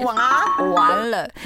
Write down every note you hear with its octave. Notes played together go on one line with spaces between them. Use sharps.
E6
C#6
C#6
D4
D#6
C5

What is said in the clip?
完啊，完了。